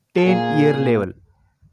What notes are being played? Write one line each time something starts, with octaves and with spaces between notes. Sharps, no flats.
A4
A#2 G#4
A#2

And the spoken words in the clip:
10 year level.